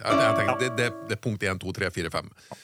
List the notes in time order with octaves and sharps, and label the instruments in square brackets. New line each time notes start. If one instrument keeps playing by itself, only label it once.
[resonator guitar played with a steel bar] C#4 E4 D5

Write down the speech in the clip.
Jeg, jeg tenker, Ja. det, det, det er punkt én, to, tre, fire, fem.